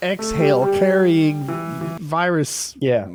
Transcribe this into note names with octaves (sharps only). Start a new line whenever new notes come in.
A3
G3
G3
E3
E3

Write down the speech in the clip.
exhale carrying virus Yeah.